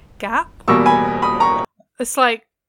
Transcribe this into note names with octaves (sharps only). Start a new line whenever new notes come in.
E2 B2 G3 A#3 C#6 E6
G#5 B5
B5 D#6
A#5 C#6